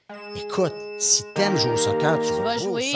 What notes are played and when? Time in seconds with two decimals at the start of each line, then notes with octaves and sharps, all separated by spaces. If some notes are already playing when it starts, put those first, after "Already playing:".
0.09 G#3 E7
1.36 D#3 A#3 G4 A#4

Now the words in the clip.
Écoute, si t'aimes jouer au soccer, tu, vas, vas jouer, jouer.